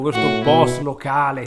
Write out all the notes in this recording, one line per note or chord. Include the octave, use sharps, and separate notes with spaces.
A2 F#4
B2 E4